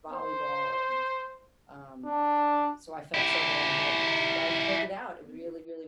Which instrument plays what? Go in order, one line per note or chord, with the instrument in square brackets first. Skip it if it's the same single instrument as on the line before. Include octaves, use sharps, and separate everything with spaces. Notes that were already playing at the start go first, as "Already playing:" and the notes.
[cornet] C5
D4
[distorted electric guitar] E4 G4